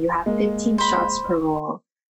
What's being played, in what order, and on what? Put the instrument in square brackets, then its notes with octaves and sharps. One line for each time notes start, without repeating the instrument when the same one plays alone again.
[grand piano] G#3 A#3
[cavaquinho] C5 B5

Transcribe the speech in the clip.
You have 15 shots per roll